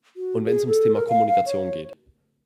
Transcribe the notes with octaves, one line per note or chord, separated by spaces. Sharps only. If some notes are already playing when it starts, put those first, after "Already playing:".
F#4
G#4
A4
A#4
F5
F5
C#5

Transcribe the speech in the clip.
und wenn es ums Thema Kommunikation geht.